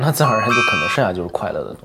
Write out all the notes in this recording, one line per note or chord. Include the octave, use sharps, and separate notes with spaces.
C#6
D6 E6 G6 D7 D#7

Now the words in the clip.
那自然而然就可能剩下就是快乐的东西。